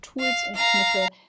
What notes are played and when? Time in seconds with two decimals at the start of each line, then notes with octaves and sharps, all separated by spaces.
0.19 F5
0.55 F5 A#5